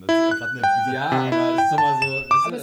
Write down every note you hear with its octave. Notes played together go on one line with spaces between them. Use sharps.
E4
F#6
G5
C3
E4
G5
A5
E7
D6